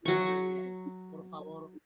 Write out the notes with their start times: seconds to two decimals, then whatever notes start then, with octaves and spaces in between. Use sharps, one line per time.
0.05 F#3 C#6